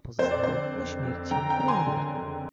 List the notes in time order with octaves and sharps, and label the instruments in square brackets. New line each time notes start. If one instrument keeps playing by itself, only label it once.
[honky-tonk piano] F2 C5
D5
D3 C5
F2
F2
D3 G5 A#5
G5 A#5
D3 A#5
G#5 C6
D3
F2